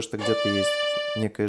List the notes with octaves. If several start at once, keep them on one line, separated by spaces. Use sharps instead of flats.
D5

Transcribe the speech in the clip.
что где-то есть некая